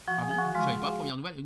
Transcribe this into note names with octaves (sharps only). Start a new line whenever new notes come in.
F3 F#4
G#4
F3
F#4
G#3 F4